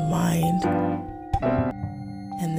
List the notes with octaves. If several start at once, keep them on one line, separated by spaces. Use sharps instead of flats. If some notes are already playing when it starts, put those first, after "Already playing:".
Already playing: F5
G2 F3 B3 D4
B2 G3 C4 E5